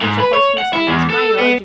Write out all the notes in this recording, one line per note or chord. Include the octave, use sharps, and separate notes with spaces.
G#2
B4
C#5
F#5
E4
E2
A4
B3